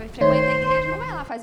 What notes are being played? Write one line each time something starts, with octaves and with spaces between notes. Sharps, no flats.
D#3 A3 C5 C#5 C6